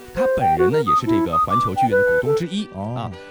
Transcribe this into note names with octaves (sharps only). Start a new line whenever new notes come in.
C5
G5
F#4
A#4
D#6
E4
D#6
D6
G5
B4
A4